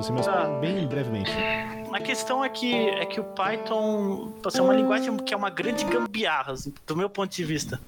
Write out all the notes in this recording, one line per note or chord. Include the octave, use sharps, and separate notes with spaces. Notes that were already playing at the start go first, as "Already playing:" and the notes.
Already playing: A3
G3
A3
A3
A3
G3
A3
C4
D4
D#4
F4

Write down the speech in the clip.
Assim, mas tá. bem, brevemente. A questão é que, é que o Python assim, é uma linguagem que é uma grande gambiarra, assim, do meu ponto de vista.